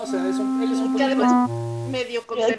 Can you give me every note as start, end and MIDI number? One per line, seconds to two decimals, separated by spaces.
0.04 1.21 60
1.22 1.45 59
1.48 1.95 46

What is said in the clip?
O sea, es un, él es un poquito... Que además medio contemporáneo.